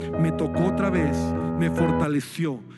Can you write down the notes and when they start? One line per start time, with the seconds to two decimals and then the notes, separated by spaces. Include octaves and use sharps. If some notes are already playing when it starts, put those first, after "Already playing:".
Already playing: E2 G#4
0.13 E2 D#5
0.54 E2 D#5
0.95 E2
1.36 E2
1.77 E2 B4